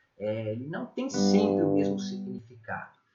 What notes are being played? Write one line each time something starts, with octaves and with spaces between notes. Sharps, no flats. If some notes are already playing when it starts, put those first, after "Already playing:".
G2 G3 B3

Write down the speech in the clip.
é, ele não tem sempre o mesmo significado.